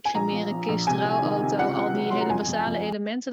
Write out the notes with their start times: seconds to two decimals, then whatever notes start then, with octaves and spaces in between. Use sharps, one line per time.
0.05 G#5
0.15 A#1 A#5
0.33 F3
0.51 F3
0.69 A#1
0.87 C3 G#5
1.04 C2
1.22 D#3
1.41 C3
1.58 C#2 F#5
1.77 C#2
1.94 F#3
2.10 F#3 C6
2.20 A#5
2.30 F2 G#5
2.48 F2
2.67 F2